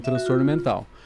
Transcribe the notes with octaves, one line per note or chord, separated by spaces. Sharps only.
E5
F#4
F4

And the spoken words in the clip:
transtorno mental.